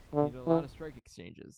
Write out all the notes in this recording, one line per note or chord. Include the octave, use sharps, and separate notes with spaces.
D3
E3